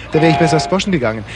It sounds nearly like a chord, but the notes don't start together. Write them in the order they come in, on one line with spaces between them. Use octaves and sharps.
F4 G#4 G3